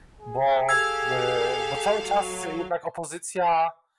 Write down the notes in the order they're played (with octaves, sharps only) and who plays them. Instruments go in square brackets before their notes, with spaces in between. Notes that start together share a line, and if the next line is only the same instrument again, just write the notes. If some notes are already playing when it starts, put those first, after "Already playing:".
[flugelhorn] G#4
[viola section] G4 [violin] A4 F5 [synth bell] E6 G#6
[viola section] F#3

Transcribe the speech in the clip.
bo, e, bo cały czas jednak opozycja,